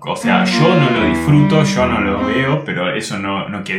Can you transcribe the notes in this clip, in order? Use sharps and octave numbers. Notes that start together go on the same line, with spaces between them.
F#3 A#3
A#3 F4
E2 E3
G3
E2
C4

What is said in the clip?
O sea, yo no lo disfruto, yo no lo veo, pero eso no, no quiere